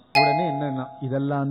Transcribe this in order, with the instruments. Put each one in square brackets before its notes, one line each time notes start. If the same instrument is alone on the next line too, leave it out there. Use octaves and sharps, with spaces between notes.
[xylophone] E5 F5 G#5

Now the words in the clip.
உடனே என்னன்னா இதெல்லாம்